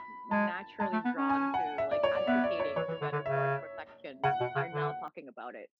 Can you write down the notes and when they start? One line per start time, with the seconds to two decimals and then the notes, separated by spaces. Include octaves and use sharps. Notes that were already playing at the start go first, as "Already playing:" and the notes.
Already playing: B5
0.31 G#3 A5
0.80 G#3 A5
0.93 A3
1.05 B3
1.17 C#4
1.29 G#5
1.54 F#5
1.78 E5
1.91 D5
2.04 C#5
2.15 D5
2.27 B3 E5
2.44 D5
2.60 C#5
2.76 E3 C#5
2.88 E3
3.01 D3
3.13 D3
3.25 C#3 E5
4.24 C#3 F#5
4.40 B2
4.56 C#3
4.73 D3